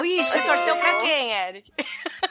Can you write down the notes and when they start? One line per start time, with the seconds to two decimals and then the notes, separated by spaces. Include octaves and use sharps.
0.18 C4 E5
0.37 C5 F#5
0.49 F4 D#5 F5
0.82 C#6